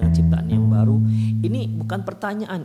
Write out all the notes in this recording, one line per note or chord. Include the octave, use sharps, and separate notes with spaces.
E2
A2